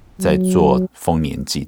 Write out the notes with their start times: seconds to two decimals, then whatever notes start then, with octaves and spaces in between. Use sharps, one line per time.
0.20 F#3